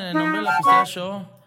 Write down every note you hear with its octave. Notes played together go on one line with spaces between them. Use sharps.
D#4
F#5 G5 A5 F6
C#4 B4 F#5 C#6